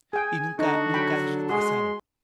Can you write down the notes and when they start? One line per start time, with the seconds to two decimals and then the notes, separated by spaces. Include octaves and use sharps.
0.13 G#4 G5 G#5
0.59 D3 D4 D#4 F#4 A4
0.94 F#3 G5 B5
1.49 G#3 F#4 G#4 C6